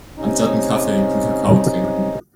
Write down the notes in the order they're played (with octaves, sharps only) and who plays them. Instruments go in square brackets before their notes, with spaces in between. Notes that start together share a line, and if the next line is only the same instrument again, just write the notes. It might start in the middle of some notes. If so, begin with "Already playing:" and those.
[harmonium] C3 C#4 D#4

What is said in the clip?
anstatt einen Kaffee einen Kakao trinken.